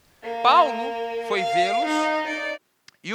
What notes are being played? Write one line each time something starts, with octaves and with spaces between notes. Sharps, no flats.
A#3
F5
D#4
D5